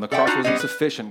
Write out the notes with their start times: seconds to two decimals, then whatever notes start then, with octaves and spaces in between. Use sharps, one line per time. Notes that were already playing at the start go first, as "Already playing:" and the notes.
0.11 A4 D5 E5 F#5 G5
0.27 D4 D#4 F4 F#4
0.44 G3 B3 C#4 C5 D#5
0.60 B4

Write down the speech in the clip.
The cross wasn't sufficient.